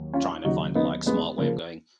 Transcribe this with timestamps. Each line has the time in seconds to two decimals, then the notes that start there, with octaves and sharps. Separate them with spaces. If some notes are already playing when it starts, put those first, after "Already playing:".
Already playing: D#2 F#3
0.14 C#4 F4
0.45 D#2 C#3 F#3 D#4 F#4
0.75 B3 D#4
1.06 G#3 B3
1.38 C#3 F3 A#3